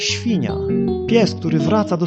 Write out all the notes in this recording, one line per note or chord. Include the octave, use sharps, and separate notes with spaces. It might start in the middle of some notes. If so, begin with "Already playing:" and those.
Already playing: G#4
G2
D#3 F#3
E2 G4
C#3 F#3 A#3
E2 F#4
C#3 F#3 A#3
G2
E3 G3 A#3
E4
G2 D#4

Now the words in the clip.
świnia. Pies, który wraca do